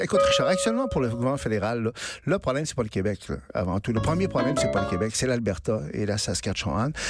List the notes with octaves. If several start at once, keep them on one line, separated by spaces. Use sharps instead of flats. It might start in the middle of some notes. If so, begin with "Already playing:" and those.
C#5 D#6
G#1 C#5
C3 E4 C5
C#2 D5 E5 C7
C#5 F5
D6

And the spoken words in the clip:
Écoute, Richard, actuellement, pour le gouvernement fédéral, là, le problème, c'est pas le Québec, là, avant tout. Le premier problème, c'est pas le Québec, c'est l'Alberta et la Saskatchewan.